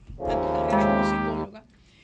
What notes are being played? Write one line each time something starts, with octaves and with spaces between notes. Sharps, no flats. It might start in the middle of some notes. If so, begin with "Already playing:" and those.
D#2 C#3 F3 A3
G#3 G4